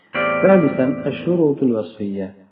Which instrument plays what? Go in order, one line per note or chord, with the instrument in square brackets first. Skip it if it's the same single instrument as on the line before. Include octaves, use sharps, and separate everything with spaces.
[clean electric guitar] E2 A2 C4 G4 D5 F5